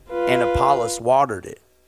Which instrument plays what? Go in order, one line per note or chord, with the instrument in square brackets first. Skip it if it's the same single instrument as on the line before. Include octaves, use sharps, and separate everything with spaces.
[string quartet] F4 B4 F5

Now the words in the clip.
and Apollos watered it,